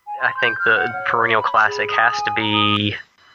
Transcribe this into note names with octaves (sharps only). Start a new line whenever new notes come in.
G#5
C6
G6
F6
F#5
C#5
B5
G#4
D#6
G#5
A#5
D#6